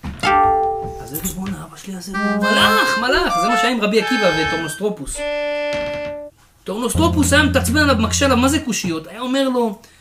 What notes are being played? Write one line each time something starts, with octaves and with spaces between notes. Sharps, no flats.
G4 A4 F5
G#3 G4
C5
F#4
F5 D6
A4
A4 G#5 G6
D4
F2 G#2 F3 G#3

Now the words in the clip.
אז זה בואנה, אבא שלי הזה הוא מלאך, מלאך. זה מה שהיה עם רבי עקיבא וטורנוסרופוס. טורנוסרופוס היה מתעצבן עליו, מקשה עליו, מה זה קושיות? היה אומר לו